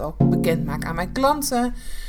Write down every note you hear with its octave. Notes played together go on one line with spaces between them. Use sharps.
C#3 F3 A#3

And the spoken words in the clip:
ook bekend maak aan mijn klanten.